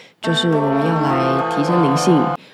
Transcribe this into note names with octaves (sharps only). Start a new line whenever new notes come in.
B2 A3
C3
A3
C#3
A3
D#3
E3 F3
F3
D3
D3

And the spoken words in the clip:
就是我们要来提升灵性，